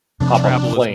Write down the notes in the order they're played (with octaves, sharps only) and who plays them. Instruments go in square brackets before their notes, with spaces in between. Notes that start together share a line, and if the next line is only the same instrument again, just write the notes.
[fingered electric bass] C3 F3 C4 [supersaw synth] D4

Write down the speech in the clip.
hop Travel as on a plane.